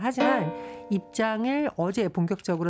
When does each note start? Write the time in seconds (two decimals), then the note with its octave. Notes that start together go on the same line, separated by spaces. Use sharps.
0.20 A#3 D4 B4 C5 D5